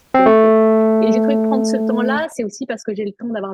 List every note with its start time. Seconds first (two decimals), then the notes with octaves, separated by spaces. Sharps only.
0.14 C4
0.26 A3